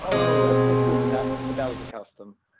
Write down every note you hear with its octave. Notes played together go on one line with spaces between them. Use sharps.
B2 G#3 C4